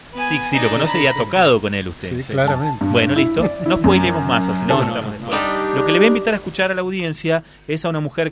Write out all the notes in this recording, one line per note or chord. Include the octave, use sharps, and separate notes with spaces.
B3 G#5
D4 D#4
A#5 B5
A5
G2
E4
D5
E4
F#2
A4
G3 D4 D#4 G4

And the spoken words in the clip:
Sí, sí, lo conoce sí, y ha tocado con él usted. Sí, claramente. Bueno, listo. No spoilemos más, así No, le no, contamos no, después. no, no. Lo que le voy a invitar a escuchar a la audiencia es a una mujer